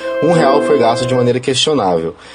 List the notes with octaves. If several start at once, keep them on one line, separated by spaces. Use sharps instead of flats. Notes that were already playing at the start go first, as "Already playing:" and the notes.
Already playing: E4 C5
B3 E4 G4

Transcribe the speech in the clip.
um real foi gasto de maneira questionável.